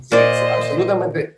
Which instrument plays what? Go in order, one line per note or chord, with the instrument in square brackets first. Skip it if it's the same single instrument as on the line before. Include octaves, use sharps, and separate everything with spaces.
[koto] A#2 D5 [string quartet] C5 D#5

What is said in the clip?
Sí, sí absolutamente.